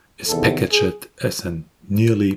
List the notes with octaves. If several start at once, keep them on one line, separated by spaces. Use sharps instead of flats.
E2 C3 D#3 A4
G#4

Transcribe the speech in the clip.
is packaged as a nearly